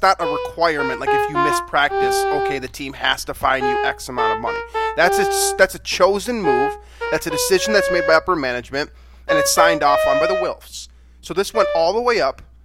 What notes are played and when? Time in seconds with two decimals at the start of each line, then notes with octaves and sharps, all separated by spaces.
0.21 B4
0.79 A#4
1.07 G#4
1.35 F4
1.91 G4
3.61 G#4
4.18 A4
4.47 A#4
4.75 A4
5.03 G4
6.45 G#4
7.01 A#4
7.30 B4
7.58 C#5
9.29 C#5
9.57 D5
9.85 D#5
11.55 D5